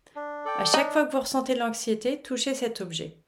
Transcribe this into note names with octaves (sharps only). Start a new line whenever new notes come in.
D4
A4 D5 G5
D4 D#4